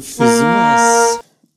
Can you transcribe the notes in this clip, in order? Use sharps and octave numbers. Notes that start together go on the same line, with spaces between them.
A#3 A#4